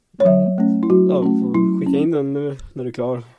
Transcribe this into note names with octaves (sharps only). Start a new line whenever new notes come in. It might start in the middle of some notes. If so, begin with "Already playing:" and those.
C#5
F#3 E5
A3 C#4
E4
F#3 F#4
A3 C#4
F#3 E4
C#4